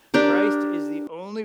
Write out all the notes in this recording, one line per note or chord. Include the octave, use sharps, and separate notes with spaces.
D4 G4 A#4